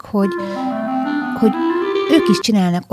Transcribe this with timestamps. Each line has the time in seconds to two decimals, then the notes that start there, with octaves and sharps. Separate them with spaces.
0.23 F4
0.39 G3
0.56 C4
0.72 A3
0.88 C4
1.05 D4
1.21 B3
1.36 C4
1.53 E4
1.70 F4
1.81 G4
1.95 G4
2.06 G4
2.19 F4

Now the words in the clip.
hogy, hogy ők is csinálnak